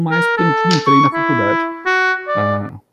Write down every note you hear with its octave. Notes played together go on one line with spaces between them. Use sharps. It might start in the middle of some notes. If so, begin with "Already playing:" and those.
A#4
A4
C#6
E4
F#4
D5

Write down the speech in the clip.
mais porque eu não, não entrei na faculdade. Ah,